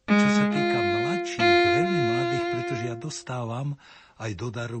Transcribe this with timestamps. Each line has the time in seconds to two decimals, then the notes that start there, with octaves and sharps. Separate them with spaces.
0.08 G#3
0.52 F4
1.39 F4
1.83 F4